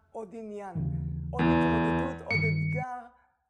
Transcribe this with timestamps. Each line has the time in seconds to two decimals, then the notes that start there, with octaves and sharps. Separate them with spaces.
0.75 D#2 C#3 E3
1.39 E2
2.31 G2 D#3 C#7